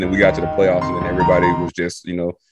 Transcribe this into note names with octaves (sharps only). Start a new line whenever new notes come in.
C#2
D#3
D#3
C3
D#3 C6
C#2
D#3 A#5
C6
C3 A#5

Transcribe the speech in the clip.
Then we got to the playoffs, and then everybody was just you know